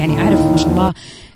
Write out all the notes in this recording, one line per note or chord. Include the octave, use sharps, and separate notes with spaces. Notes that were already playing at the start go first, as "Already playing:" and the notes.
Already playing: D2
A2
E4
D#2 D#4
D#2
E2
F3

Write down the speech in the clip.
يعني أعرف ما شاء الله آه